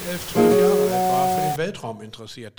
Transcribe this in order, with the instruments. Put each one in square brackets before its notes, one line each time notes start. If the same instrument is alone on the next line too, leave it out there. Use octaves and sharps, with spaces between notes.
[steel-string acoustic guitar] F3 A#3 D#4 [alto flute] G#4
[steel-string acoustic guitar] F#3
[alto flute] F#5